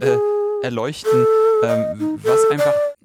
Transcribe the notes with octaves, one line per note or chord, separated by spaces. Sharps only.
G#4
A4
D#5
D#4
A4
D5